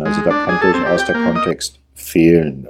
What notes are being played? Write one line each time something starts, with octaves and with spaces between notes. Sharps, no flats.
G#3
D4
G#4
A4
C4
G4
G5
A#3
D#5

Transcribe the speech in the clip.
Also da kann durchaus der Kontext fehlen.